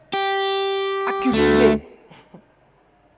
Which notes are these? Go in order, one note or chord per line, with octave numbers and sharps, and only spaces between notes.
G4
D2 A3